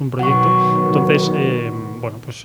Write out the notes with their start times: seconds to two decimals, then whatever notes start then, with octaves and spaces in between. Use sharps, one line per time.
0.19 B2 D#3 F#3 B3 F#5 C#6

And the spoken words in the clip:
un proyecto. Entonces, eh, bueno, pues